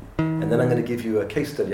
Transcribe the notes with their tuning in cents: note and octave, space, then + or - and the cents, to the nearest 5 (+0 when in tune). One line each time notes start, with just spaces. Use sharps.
D#3 +45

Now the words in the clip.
And then I'm going to give you a case study.